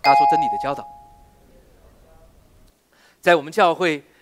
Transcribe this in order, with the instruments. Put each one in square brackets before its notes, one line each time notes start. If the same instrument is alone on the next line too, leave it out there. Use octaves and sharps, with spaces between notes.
[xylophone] F5 G#5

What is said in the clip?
大家说真理的教导。在我们教会，